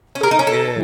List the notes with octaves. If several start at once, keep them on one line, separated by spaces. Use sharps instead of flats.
C#4
A#4
D#4
C#4
A4